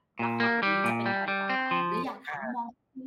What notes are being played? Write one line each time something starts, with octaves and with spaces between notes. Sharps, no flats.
A#2
A#3
G3
A#2
G3
G3
C4
F3